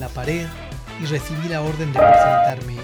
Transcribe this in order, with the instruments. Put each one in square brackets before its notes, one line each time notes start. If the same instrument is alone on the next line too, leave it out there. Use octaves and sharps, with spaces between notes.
[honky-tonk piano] G5
D#5
F5